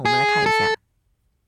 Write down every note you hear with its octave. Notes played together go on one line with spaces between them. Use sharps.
G#4
A4